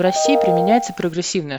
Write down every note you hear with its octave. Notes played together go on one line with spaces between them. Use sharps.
G5
D#5
A#4
F5
G5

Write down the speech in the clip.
России применяется прогрессивная